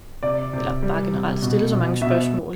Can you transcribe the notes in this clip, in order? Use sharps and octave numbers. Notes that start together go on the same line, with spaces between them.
C3 D5
C3
G3
C3
B2
B2
B2 E5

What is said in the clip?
Eller bare generelt stille så mange spørgsmål.